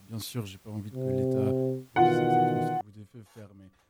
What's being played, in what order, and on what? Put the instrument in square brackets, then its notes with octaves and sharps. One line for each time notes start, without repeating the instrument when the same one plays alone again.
[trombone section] C3
[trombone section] B2 D#3 E3 [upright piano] F4 F#5